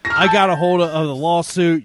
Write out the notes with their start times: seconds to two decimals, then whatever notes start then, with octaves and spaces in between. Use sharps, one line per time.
0.05 A#6
0.10 F6
0.16 E6
0.21 G6
0.26 A5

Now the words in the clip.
I got a hold of, of the lawsuit.